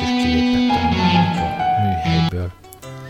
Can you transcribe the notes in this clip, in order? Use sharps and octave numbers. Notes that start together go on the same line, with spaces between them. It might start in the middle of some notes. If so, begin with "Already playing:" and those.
Already playing: B3 G5
A#3 G#5
G#5
F#3
F3 A5
G#5
G5
F#5
E3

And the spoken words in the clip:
és kilépett a műhelyből.